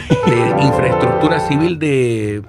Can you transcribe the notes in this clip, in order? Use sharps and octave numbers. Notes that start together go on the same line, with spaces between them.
B4
A4
G4
F2 D3 G3 F4
C5
B4
A4
G4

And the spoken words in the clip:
de infraestructura civil de,